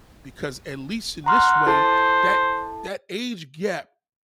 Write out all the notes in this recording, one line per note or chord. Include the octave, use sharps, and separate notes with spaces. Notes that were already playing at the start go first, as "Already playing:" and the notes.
F#5 A#5 C6 F6
E4 A4 C5 A5